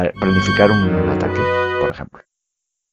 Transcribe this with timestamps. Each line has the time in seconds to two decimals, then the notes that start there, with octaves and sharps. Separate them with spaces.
0.16 G1 C#6 G6
0.87 F#2 D3 D#3 F#3
1.28 F#4 B4 D#5